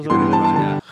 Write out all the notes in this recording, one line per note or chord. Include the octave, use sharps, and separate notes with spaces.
G2 E3 B3 C6
A5
A5
D3 G3 A5